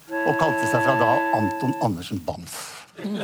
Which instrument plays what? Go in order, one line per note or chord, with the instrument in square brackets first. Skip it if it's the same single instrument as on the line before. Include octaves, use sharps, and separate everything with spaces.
[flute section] E4 C#5 A5